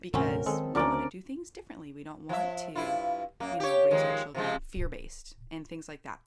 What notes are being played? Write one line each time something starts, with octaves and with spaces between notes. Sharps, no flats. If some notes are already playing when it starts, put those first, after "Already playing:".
E1 A2 C#3 F#3 C4 C#4 A#4
D#3 G#3 C4 A4
D2 D3 A#3 C#4 D4 A#4 D5
F3 E5
G2 E4 F4
F#2 A#3
G4 C#5
D#3 F3 G#3
C3 F3 G#3